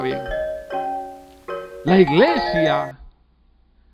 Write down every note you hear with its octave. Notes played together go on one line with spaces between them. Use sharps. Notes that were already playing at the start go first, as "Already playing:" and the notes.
Already playing: C#4 F#4 A#4
C#5
C#5
D#5
C#4 F#4 C#5
F#4 A#4 C#5
F5
G#5
A#5
F4 A#4 C#5 G#5
F5
D#5
D#5
F5